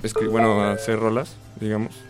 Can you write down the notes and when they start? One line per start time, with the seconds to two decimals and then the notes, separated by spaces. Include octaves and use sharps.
0.16 A4
0.39 F5
0.63 C#5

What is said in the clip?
bueno, a hacer rolas, digamos,